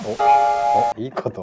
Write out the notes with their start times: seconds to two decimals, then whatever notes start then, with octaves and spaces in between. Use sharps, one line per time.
0.19 G#4 D5 F5